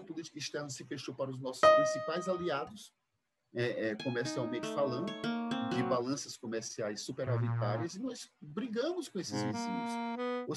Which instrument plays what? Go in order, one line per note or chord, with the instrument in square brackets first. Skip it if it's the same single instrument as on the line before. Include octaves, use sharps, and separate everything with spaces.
[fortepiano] D#5
[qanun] G#5
D#4
A3
C#5
A#3
C4
F#3
[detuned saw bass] A#2
[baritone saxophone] G#2
A#3
B3